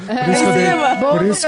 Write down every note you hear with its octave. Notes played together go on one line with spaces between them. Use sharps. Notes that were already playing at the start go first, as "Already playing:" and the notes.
B3 F#5